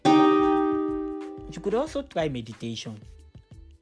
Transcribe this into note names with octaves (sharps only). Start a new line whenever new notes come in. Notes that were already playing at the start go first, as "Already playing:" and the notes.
D#4 G4